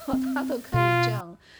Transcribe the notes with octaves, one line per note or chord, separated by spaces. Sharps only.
C4
B2 F4